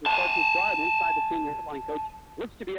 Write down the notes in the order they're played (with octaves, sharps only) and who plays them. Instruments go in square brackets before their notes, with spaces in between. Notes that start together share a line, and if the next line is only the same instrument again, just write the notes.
[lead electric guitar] G#5 A5